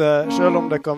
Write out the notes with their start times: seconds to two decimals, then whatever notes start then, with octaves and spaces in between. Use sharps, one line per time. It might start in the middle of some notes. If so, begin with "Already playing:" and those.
0.23 A#3 C#4